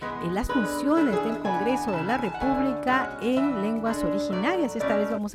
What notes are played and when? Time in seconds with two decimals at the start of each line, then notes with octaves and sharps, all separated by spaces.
0.01 E3 G#3 B3
0.49 D3 G#3 D4 B4
0.97 E3 A3 D4 A4
1.13 G#4
1.29 E5
1.45 E3 B3 D4 G#5
1.69 G#5
1.88 A5
1.93 C#3 E3
2.09 G#5
2.24 A5
2.34 F#5
2.41 D3 A3 D4 G#5
2.89 B2 G#3 C#4 F#5
3.36 E3 B3 D4 E5
3.84 D3 G#3 D4
4.32 B2 F#3 A3 D5
4.80 B2 A3 C#4 D5